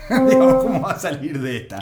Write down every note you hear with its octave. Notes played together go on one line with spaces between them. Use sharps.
C4